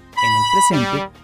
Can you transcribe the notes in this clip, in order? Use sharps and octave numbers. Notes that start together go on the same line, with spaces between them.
B5
G3